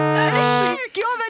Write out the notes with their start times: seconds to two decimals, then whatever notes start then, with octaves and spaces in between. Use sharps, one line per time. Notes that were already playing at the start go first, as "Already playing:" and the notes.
Already playing: D3 D#4
0.31 B3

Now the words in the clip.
Er du sjuk i hodet?